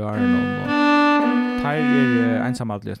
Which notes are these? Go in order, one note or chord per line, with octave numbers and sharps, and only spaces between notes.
B3
D4
B3
B3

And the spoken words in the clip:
Arnon och Tar är ensamaltlös